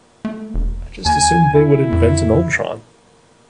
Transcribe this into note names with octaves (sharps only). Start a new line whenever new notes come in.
A3
E1
D#2 G#5
E4
F2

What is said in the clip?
I just assumed they would invent an Ultron.